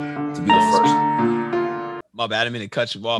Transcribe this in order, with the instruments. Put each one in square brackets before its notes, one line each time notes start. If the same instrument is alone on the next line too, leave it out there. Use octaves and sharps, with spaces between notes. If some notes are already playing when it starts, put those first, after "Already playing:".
Already playing: [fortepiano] D3
D3
[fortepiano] A3 [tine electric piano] A#5
[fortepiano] D3
A#2
F4